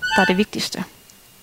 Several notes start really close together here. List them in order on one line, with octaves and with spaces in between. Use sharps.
F#6 G6 A5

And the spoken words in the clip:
der er det vigtigste.